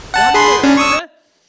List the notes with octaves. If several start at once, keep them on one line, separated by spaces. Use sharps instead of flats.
F#5 A5 F#6
G#4 B5 C6
C#4 D4
C#6 D#6 E6